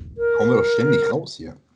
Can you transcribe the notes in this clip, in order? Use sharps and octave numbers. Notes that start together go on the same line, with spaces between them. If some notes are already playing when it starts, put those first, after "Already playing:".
A#4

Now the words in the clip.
Hauen wir doch ständig raus hier.